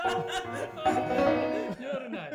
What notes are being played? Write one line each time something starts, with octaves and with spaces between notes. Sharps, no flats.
A#2 F#4 A#4
A#2
A#2 D#4 F#4
B3
C#4
A#2 B3 D#4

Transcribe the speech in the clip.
Ai että, juuri näin.